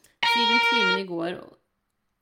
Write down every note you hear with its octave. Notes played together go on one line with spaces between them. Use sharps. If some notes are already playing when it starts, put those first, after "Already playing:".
A#4 A#5